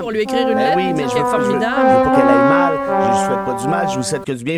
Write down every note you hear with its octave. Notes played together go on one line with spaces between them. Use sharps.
C4
B3
C4
C#4
G3
G3